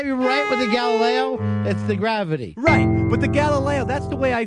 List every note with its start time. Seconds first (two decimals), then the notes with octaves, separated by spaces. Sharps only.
0.21 G#4
0.80 A4
1.35 G#2
2.67 F1 A2 C7